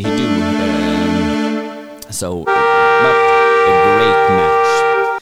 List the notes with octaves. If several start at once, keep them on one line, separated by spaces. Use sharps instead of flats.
A3 D4
G4 A#4